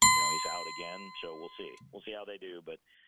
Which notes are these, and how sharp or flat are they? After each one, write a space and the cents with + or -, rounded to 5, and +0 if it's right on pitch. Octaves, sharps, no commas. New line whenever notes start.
C6 -40